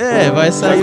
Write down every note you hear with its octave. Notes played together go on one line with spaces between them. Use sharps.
D3 G3 B3 D4
E3 G3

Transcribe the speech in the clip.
É, vai Já sair.